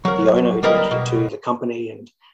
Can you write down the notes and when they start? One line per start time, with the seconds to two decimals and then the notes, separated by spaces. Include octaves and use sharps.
0.05 F#3 A#4
0.63 G3 A#3 A#4 B4 D#5
0.91 B2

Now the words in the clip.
the owner who'd rented it to the company, and